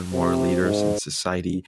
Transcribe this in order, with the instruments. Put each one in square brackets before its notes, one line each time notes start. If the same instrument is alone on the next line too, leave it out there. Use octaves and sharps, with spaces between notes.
[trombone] C3
G#2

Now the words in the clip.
and more leaders in society?